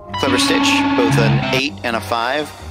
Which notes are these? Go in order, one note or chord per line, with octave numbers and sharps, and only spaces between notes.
B5
C#4 D4
C#2
C4 E5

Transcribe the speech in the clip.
Clever Stitch, both an 8 and a 5.